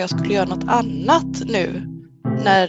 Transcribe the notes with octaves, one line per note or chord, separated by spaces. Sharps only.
C2 C3 E3
C3 A3 C4 G4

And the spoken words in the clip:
jag skulle göra något annat nu när